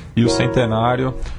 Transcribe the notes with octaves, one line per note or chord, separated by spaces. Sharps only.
E4 F#4 A#4 C#5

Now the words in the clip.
e o Centenário